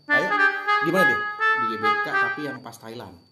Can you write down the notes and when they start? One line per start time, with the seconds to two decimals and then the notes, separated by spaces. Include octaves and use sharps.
0.09 D4
0.30 G#4
0.38 G4
0.67 G#4
0.96 G#4
1.40 A4
1.83 G#4
2.13 G4